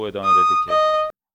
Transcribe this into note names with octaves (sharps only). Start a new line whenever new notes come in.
D#6
D#5